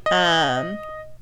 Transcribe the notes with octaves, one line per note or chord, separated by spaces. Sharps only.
D#5